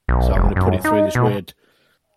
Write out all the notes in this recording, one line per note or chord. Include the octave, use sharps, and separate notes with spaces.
B1
F1
F#2
D#4
B2